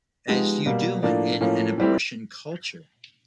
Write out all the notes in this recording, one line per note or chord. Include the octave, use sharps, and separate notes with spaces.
F3 G#3 B3 D#4 G4
B2 G3 A#3
A2 F3 A#3 D4
A2 F3 A#3 C#4
E3 G3 C4 E4 G4